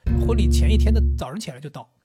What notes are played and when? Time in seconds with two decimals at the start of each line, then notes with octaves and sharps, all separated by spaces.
0.06 C#2 A#2